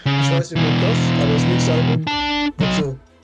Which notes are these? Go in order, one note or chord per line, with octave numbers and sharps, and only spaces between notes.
C#3
B2 E3
D4 A5
F#3 D#5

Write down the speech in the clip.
ich weiß, ihr mögt das, aber das nächste Album wird so.